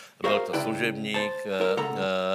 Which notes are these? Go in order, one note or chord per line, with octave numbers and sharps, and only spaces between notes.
F#4 G#4 A#4 C5 F5
C#2 E4 B4 D5 G5
C5 A5
A#4
C#2 A4 F#5 A#5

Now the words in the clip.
Byl to služebník, uh,